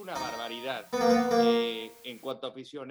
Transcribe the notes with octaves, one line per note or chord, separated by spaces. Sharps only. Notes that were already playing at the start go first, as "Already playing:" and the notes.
D#4
B3
A#3
B3
A#3